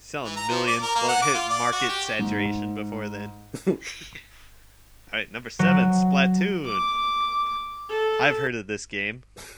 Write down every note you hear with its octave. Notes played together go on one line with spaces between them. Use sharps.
E3
A#5
F3
D5
A#4
A#3
F#5
D6
F4
D5
F#4
G4
G#2
F#3
D6
A4